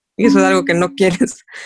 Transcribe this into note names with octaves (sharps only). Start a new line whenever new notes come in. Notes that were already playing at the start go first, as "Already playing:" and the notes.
C#4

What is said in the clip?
Y eso es algo que no quieres